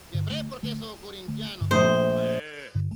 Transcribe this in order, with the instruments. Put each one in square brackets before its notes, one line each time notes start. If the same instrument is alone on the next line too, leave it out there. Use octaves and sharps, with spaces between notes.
[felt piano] A#1 A3 D#6 [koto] C5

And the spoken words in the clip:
Quebré porque sou corintiano. Aê,